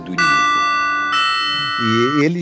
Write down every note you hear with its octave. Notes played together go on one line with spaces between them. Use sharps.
D6 F#6 B6 E7
E6 A#6 E7